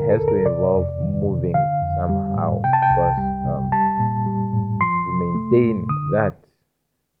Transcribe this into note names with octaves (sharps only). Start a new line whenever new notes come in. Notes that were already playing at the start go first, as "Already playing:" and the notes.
Already playing: A2 D3 A#4
A4
D2
A#4
C3 D5
F2
D#3
C3
D3 F5
F2
G3
A2
C3 G5
A5
G5
C2
G3
C3
G3 A5
A#2
G3
A2
F3 C6
C3
A3
A2
D3 D#6